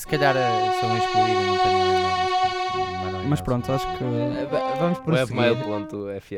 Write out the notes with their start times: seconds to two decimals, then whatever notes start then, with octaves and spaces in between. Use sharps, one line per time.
0.10 F#4
3.61 F#4
4.05 D4
4.49 C4
5.37 D#4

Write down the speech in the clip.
Se calhar eh, sou um excluído e não tenho um e-mail, mas pronto. Não mandam um e-mail. Mas pronto, acho que Eh, va- Vamos prosseguir. Webmail.fm.